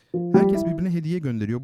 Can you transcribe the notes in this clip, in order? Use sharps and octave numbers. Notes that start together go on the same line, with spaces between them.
F3
G3
E4